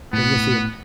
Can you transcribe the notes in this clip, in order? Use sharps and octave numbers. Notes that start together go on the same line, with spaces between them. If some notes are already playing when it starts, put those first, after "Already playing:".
A2 B3